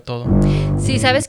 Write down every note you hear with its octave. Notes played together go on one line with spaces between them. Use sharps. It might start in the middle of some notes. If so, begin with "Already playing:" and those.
G1
A2